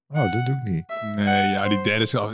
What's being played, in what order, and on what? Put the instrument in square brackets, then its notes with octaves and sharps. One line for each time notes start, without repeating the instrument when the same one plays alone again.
[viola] F#5
E5
F#5
C5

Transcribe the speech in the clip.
Oh, dat doe ik niet. Nee, ja, die derde is al.